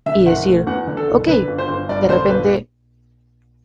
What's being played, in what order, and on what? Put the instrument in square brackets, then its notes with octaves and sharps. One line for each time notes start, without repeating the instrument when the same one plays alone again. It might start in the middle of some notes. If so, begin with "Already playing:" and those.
[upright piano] D3 E5
F#1 F#5
A3
E2 F#5
D3
A4
F#1
D3 B4
G1
C5
G1
G2 D5
D3 C5
G1 B4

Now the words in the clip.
y decir, ok, de repente